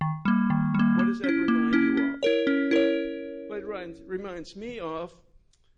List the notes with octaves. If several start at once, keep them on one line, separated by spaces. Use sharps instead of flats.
D#3
G3 A#3
D#3
G3 A#3
A#3
C#4 E4
A#3
C#4 E4
C#4
E4 A#4 C#5
C#4
E4 A#4 C#5